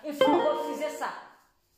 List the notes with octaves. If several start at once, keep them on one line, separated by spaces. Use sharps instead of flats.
C5
D4
F4
A#4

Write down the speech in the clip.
Il faut refuser ça.